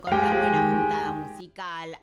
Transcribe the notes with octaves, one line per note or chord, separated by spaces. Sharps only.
F5
G#3 G4 G5
G#3
D#3
G#3